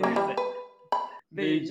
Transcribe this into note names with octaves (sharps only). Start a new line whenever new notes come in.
A#3
G3
B4
B5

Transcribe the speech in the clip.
Pois é. Beijo.